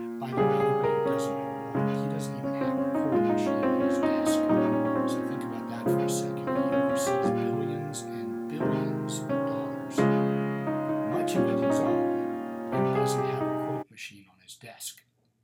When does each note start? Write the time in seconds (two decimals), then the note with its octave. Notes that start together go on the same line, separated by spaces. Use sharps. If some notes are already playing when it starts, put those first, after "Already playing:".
Already playing: A#2
0.32 G4
0.37 C#3 G3 G#4
0.60 G#4
0.84 A#4
1.05 C#4
1.75 C#3 G#3
2.44 C#4
2.61 C4
2.77 C#4
2.95 D#4
3.12 A#2 G#3 F4
3.29 D#4
3.46 C#4
3.63 C4
3.80 C#4
4.03 D#4
4.27 D#4
4.49 A#2 G3 D#4
4.57 C#4
4.65 D#4
4.72 C#4
4.85 C#4
4.95 C4
5.86 C#3 F3 G#3
6.47 C4
6.55 C#4
6.72 C#4
6.89 C#4
7.07 G4
7.23 A#2 G3 F4
8.60 C3 D#3 G#3 C4
9.29 C#4
9.98 C#3 F3 G#3
10.67 D#4
10.89 D#4
11.12 F4
11.35 A#2 G3 C#4
11.52 C#4
11.62 C#4
11.70 D#4
11.87 F4
12.72 C3 G3 G4
12.95 G#4
13.18 G4
13.41 D#4